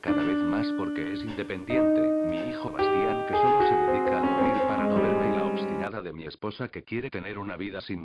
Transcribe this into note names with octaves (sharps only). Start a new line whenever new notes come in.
D4
D#4
G4
G#4
F#4
C4
C4
C#4
C4
C#4
C4
G#3
G3